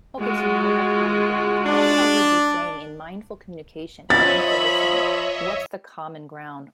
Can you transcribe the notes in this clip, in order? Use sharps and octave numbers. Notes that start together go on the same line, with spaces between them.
G#3 F4 F#4
D4
F3 C#5 D#5 E5 B5 A6